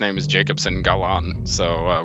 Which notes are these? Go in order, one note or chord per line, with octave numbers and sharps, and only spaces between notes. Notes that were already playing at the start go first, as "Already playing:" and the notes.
D3 D#3 G3 G#3
A1 D2 G#2 B2
E2 G#3
D#1 G#1 A#2 F#3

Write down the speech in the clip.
name is Jacobson Galan, so uh,